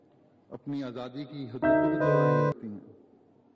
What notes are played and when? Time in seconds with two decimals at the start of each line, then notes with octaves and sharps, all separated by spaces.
1.62 D2 D#4 E5 G6
2.00 D3 B4 C5 D#5